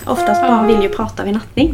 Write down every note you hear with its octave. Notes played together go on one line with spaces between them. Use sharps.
F4
G#4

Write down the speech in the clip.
Oftast Ja. barn vill ju prata vid nattning.